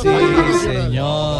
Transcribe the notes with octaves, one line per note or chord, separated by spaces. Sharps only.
G4
F4
E4
F4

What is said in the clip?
Sí, señor.